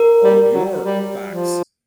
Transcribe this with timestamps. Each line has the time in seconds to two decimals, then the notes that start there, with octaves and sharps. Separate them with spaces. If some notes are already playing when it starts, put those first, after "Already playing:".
Already playing: A#4
0.24 G3
0.54 F#3
0.85 G3
1.29 F3